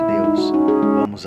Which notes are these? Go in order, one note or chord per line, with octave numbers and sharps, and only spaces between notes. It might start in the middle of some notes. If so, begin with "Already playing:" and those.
Already playing: E4
G#3
D#4
F#4
C#4 D#4
G#4
G#3